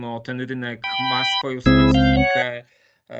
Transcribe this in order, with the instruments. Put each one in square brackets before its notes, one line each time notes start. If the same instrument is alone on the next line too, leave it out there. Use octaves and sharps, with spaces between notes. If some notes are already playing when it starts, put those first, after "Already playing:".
[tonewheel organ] G5 B5
[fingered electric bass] C#2 C4 [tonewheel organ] E4 G#4 E6
[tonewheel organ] F5 G6
C#5 F#5